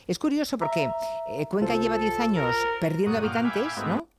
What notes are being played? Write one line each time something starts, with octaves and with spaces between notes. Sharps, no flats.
E5 A#5
C2 F4 A4 C5
A#4
G2 A#2 C#5 F#5 D#6
A#2 F4 F#5 G5 D6 F6
E5 F5 G5 G#5 B5 D6
G#2 A3 C4 D#4 F#4 B4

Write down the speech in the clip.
Es curioso porque eh, Cuenca lleva 10 años perdiendo habitantes, ¿no?